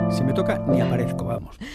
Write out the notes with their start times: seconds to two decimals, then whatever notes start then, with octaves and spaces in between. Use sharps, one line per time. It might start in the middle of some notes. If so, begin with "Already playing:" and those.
Already playing: A2 F3 D5
0.69 C3 F3 D5